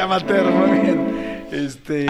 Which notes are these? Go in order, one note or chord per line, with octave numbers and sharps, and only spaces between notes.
G3 A3 C4 C#4 E4